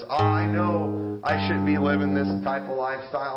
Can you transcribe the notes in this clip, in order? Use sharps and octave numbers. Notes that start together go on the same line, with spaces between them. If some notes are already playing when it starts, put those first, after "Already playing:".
G#2
G2